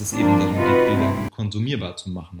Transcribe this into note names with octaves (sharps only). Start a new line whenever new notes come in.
F3 A#3 C4 D4
C3 D#4 F4 F#4 B4
G2 C3 A3 C4 E4